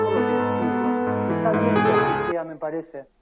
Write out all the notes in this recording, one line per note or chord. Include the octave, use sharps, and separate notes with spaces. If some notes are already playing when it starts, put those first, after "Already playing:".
Already playing: G#2 A4
B3
G#2
B3
B3
G#2
E3
G#2
B2 G#4
A4
C#2 G#4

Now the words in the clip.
Por lo que descubro. Y está bien que así sea, me parece.